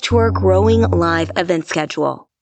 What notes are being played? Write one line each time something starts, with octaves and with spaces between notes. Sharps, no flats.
F#2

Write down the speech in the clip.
to our growing live event schedule.